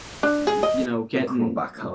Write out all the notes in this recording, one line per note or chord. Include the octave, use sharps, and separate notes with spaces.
D4
G#4
D#5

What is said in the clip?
Y- You know, getting back home.